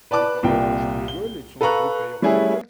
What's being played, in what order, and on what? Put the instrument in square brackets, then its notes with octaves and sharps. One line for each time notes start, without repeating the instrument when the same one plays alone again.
[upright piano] B4 D5 A5 D6 F#6
C2 A#2 G5
G7
A4 B4 F5 A#5 C#6 F#6
G3 A3 C#4 E4 G#4